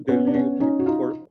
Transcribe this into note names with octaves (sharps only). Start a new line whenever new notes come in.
B3 C#4
D4
B3 C#4
C#4 D#4
F#4
D#4 F4